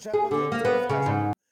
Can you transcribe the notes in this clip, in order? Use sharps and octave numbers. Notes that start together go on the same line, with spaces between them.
G#4
D3
A#3
B3
C#3
G#2